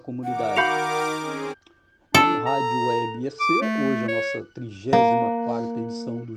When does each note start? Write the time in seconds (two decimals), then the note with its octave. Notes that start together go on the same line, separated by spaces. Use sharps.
0.24 D#3 A#4 F#5 D6
0.56 F#4 F5 B5 G6 C#7 F7
1.19 C4 C#4 G#4
2.15 D4 A4
2.46 A#5
3.40 D6
3.62 A3
4.08 C#5
4.93 A#3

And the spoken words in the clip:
comunidade. Então, Rádio Web IFC, hoje a nossa 34ª edição do